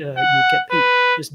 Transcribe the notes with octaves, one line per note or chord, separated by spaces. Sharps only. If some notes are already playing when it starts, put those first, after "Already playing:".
F#5
B4